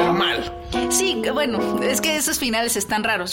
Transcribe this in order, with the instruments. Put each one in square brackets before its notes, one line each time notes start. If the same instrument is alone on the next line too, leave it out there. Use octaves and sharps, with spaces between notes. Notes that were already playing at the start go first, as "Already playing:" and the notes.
Already playing: [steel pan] F4 B4 F#5 C#6
[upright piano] B3 [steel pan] F4 B4 F#5 C#6
[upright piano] A3
[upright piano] G#3 [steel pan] F4 B4 F#5 C#6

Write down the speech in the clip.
Pero mal. Sí, que bueno, es que esos finales están raros.